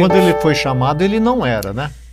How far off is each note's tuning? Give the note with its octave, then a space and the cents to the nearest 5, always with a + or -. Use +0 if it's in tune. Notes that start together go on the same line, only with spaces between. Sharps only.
A4 +0 D5 +0 G5 +0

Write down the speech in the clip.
quando ele foi chamado, ele não era, né?